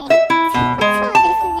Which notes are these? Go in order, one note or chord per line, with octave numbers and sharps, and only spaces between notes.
E5
E4
B2
G#3
A5